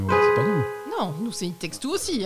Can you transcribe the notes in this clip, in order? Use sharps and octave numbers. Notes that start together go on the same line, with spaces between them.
G#4 B4 C5